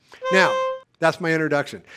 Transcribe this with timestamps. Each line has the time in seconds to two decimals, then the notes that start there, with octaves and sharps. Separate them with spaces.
0.24 C5